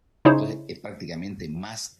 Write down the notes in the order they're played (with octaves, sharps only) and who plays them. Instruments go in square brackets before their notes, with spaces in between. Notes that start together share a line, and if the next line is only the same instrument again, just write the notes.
[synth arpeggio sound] C#3 D#4 E4 G#4 C5 C#5